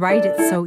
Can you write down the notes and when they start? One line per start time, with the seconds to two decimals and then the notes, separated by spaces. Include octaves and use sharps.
0.09 D4 A4 D5
0.38 E4 A4